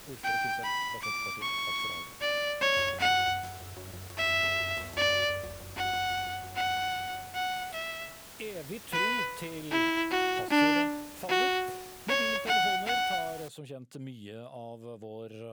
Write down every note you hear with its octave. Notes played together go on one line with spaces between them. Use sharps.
G5
B5
D6
C#6
D5
C#5
F#5
E5
D5
F#5
F#5
F#5
E5
B4
E4
F#4
D4
F#4
C#5
F#5
F#5